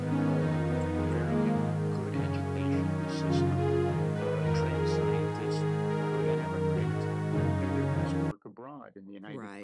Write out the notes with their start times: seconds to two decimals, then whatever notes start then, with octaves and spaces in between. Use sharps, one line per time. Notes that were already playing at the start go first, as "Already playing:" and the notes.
Already playing: G#2 D#3 B3
0.11 C#4
0.40 F2 D#3 D#4
0.69 B3
0.97 F2 D#3 G#3
1.26 A#3
1.55 G#2 D#3
2.13 F#2 C#3 C#4
2.71 F#2 D#3 C#4
3.00 D#4
3.28 F#2 C#3 F4
3.58 G#4
3.87 G#2 D#3
4.15 B4
4.44 F2 D#3 A#4
4.73 G#4
5.02 G#2 D#3
5.59 G#2 D#3 G#4
5.88 A#4
6.17 F#2 D#3
6.75 G#2 D#3 F#4
7.32 F#2 C#3 D#4
7.61 C#4
7.91 F2 D#3